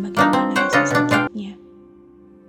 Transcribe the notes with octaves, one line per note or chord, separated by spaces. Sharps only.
A#3 D4 D#4
C4
C5 C#5 F#5 G5
C#3 D4 F4 A4 D#5
B2 D4
G#3 D4 F5 G5